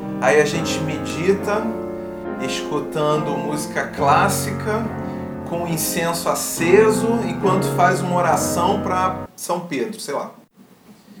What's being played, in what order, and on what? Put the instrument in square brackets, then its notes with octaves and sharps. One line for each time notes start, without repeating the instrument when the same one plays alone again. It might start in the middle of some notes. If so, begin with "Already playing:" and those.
Already playing: [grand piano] C3 D#3 G3
F#2 D#3 G#3 C4
F#3 A3 D4 F4 A4
G#3 C4 F4
A2 F3 A#3
F#2 C#3 F#3 A#3
F2 D3 F#3 A3
G#3 C4 D#4
E2 C3 F3 A3
C#3 F#3 A#3 D#4 G#4
F#2 D#3 G#3 B3 D#4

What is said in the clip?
Aí a gente medita, escutando música clássica, com incenso aceso, enquanto faz uma oração para São Pedro, sei lá.